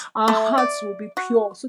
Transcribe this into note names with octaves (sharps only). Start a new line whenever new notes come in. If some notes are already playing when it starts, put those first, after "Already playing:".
A3
D5
F#4